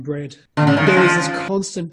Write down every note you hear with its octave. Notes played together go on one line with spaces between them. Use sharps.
D3
C#3
D#3
G#3
F3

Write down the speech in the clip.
bread. Mm. There is this constant